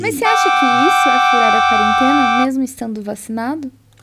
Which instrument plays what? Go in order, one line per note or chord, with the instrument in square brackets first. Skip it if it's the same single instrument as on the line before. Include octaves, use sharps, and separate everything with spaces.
[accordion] F#5 G5 D6 E6